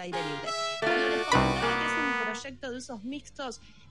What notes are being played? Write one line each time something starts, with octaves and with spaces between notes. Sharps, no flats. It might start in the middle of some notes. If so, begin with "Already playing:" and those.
F4 G4 G#4 A#4
E5
A3 F4 F#4 D5 D6
C2 B2 B4 B5
A#3 B3